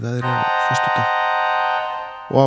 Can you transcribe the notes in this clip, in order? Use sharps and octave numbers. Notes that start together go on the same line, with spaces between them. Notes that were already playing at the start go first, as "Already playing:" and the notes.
C5 D#5 F#5 G5 A5 A#5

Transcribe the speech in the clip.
veðri á fyrstu dag og